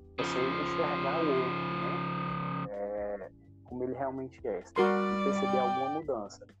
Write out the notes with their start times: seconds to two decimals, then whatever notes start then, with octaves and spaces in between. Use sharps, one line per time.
0.19 C#3 F3
4.76 G3 F#4 A#4 D5 C6
5.40 G5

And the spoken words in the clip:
Você enxergar o outro, né? É, como ele realmente é, e perceber alguma mudança.